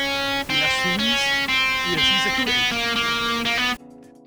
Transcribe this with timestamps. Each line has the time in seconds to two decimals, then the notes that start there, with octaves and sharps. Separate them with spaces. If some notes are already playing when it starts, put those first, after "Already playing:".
Already playing: C#4
0.50 C4
0.99 C#4
1.48 C4
1.97 C4
2.47 B3
2.71 A#3
2.96 A#3
3.45 A#3
3.57 B3